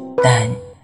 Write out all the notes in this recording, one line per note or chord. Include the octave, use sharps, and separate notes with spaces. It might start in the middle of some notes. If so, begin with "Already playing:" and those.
Already playing: C2 B2 F#3 C4
B4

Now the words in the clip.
但